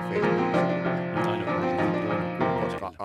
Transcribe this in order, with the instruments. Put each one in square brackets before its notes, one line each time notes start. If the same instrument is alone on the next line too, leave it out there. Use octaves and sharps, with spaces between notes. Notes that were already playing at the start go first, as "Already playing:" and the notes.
Already playing: [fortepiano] A#2 F3
G#3
A#2 F3 A#3
C4
C3 F3 D4
D4
C3 F3
A#2 F3
A#2 F3 D4
C4
A#2 F3 D#4
D4
A#2 F3
C3 F3 A#3
A#3